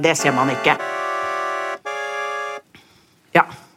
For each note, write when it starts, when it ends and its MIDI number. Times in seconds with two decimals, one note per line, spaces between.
0.19 0.75 57
0.19 0.75 61
0.19 0.75 67
0.19 0.75 77
0.19 0.75 81
0.19 0.75 90
0.79 1.74 65
0.79 1.74 67
0.79 1.74 73
0.79 1.74 74
0.79 1.74 76
0.79 1.74 78
1.86 2.57 68
1.86 2.57 73
1.86 2.57 74
1.86 2.57 77
1.86 2.57 80
1.86 2.57 86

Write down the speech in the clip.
Det ser man ikke. Ja.